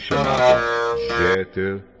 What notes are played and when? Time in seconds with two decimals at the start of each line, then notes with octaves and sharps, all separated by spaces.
0.11 C#3
0.24 C3
0.37 B2
0.50 A#2
1.09 A#2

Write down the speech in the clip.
chamavam Jéter